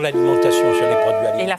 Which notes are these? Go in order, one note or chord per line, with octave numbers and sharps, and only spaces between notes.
F4 A4 D#5
E5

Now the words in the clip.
l'alimentation, sur les produits alimentaires.